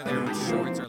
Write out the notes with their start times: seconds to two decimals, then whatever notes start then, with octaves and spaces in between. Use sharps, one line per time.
0.06 G#2 B2 C4 G4 B4
0.26 G#3 D#4 G4 A5
0.47 F3 A#3 E4
0.63 C4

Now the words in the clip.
of there, do my too. shorts are